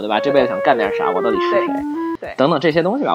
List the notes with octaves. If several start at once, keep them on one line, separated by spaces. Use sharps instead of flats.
C#5
A#4
A#4
A4
A4
G4
F4
C#4
D4
E4